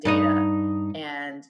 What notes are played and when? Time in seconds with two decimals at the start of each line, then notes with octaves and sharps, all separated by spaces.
0.05 G2 D#4 D#5